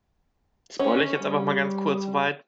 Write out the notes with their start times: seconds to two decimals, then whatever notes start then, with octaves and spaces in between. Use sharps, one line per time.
0.79 C#4
1.20 G3